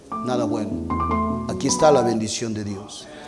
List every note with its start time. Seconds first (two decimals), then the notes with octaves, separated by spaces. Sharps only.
0.12 A3 D6
0.31 D4
0.50 A3
0.71 E2
0.90 E2 C6
1.00 D6
1.09 A3 C6
1.30 B2
1.49 F#3
1.69 B3 B5
1.79 B5
1.88 F#3 G5
1.98 F#5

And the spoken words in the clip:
nada bueno. Aquí está la bendición de Dios.